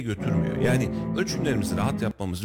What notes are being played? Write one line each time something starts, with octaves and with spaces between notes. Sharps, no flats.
D2 C#3 E3 G3
D2 C3 F3
A2 E3
D2 C3 D#3
G2 E3 G#3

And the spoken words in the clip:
götürmüyor. Yani ölçümlerimizi rahat yapmamız